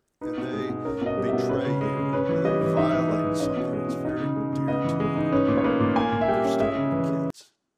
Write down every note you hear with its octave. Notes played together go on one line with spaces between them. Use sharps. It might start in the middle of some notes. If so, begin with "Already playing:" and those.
D#4 B4
B2
G#3
B2
C#4 A#4
B2 D#5
G3
B2 E5
C#4 B4
C#3
G#3
C#3
C#4 B4
E3
G3 D#5
E3
D#4 E5
E3
G#3
E3
C#4 D#5
B2
G#3
B2
D#4 D#5
C#3
G#3
C#3
B3 D#5
E3
G#3
D#4
C#4 B4
A#2
C#5
A#3 B4
A#2
A#3 G#5
A#2
E5
G3 G5
C#4
G#3 E5
C#3
E3
C#3